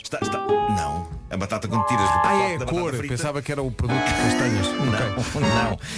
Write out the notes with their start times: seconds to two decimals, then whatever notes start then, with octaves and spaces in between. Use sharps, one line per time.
0.22 G4
0.49 G#4
1.74 D5 G#5 A5 C6
3.89 G#2 A#3 D4 E5 F#5 G#5
4.18 F3 B3 D4
4.58 A4 D5
5.42 A#1 A3 G4 C#5 A#5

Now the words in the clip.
Está, está... Não. A batata quando tiras do Ah, pacote é a da cor. frita. Pensava que era o produto de castanhas. Não, Ok. não.